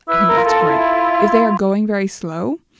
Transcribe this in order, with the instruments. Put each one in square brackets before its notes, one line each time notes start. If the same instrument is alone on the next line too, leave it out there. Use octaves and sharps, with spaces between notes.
[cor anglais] E4 [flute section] B4
[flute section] A#4
[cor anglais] F4
[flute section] A4
E4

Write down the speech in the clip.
I think that's great. If they are going very slow,